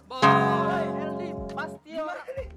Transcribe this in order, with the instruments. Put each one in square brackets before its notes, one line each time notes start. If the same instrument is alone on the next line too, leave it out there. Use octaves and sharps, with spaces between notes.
[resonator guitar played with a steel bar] F#2 C#3 G#3